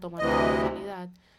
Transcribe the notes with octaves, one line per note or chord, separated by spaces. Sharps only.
D2 C3 E3 D#5